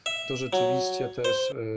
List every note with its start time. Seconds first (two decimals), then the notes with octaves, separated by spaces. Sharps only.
0.06 E5
0.53 F#3
1.25 C5